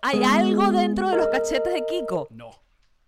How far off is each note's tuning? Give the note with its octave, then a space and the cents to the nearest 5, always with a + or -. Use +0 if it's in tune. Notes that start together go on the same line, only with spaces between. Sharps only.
G#3 +0 B3 +0 G#4 +5
A#4 -20 D#5 +10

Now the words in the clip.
¿Hay algo dentro de los cachetes de Kiko? no.